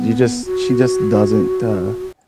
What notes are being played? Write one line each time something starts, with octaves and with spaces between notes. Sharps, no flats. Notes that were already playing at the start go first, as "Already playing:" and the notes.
Already playing: B3
F#4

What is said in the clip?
You just she just doesn't uh,